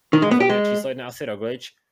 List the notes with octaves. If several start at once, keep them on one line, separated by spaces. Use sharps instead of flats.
D#3
G#3
B3
G4
G#3